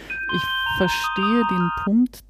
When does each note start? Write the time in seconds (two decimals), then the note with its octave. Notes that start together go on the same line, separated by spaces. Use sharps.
0.10 G6 D#7
0.29 C6 G7
0.47 G6 G7
0.66 A#5 F7
0.86 A#5
0.91 D#7
1.04 D#6
1.17 F7
1.23 D#6
1.42 A#5
1.60 F6